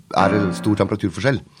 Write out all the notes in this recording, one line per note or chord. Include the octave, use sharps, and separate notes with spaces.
A#1 F2 C#4 D5 D6 F6